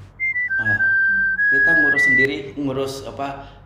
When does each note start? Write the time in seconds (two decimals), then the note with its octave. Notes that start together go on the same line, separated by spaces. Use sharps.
0.20 C7
0.34 B6
0.50 G6
0.65 G#6
0.79 G6
1.38 G#6
1.96 B6